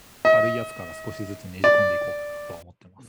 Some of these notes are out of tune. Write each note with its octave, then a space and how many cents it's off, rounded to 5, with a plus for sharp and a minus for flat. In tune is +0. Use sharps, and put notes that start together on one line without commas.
D#5 +40
D5 +0